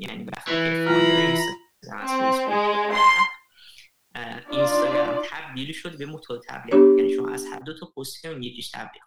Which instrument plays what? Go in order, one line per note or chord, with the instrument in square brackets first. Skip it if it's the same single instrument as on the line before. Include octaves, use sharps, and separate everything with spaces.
[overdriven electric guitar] E3
[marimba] F4 [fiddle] A#5 B5
[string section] C4
G#3
C6
[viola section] D4 D#4 F4 D5
[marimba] B3 D4 G4 C#5